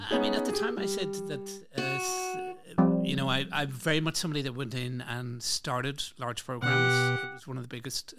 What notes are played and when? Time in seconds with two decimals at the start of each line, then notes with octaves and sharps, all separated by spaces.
0.11 B3 C#4 D#4 G#4
0.49 G4 G#4
0.77 G3
1.78 F#4
2.78 F3 G3 C4
6.62 B2 G4 F#5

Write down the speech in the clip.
I mean, at the time, I said that uh, you know I, I'm very much somebody that went in and started large programs. It was one of the biggest.